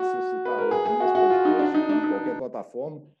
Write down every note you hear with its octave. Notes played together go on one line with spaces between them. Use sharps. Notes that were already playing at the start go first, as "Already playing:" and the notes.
Already playing: F#4
B4
A#4
G#4
G#4
F#4
F#4
F4
D#4
D4
D#4
D4
D#4